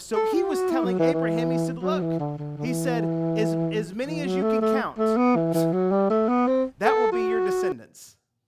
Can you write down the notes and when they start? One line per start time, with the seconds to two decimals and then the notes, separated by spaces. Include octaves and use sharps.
0.15 A4
0.34 G4
0.52 F#4
0.71 E4
0.85 F#3
0.99 E3
1.13 E3
1.82 F#3
2.01 E3
2.19 D3
2.38 D3
2.57 D3
2.66 E3
4.05 E3
4.24 F#3
4.42 A3
4.61 A3
4.99 A3
5.17 B3
5.36 E3
5.54 E3
5.73 F#3
5.91 G3
6.10 A3
6.29 B3
6.47 C4
6.84 A4
7.12 F#4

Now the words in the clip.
So he was telling Abraham, he said, Look, he said, as, as many as you can count, that will be your descendants.